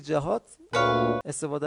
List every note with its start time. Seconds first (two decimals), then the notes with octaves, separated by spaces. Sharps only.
0.73 D2 A#2 B4 C#5 F5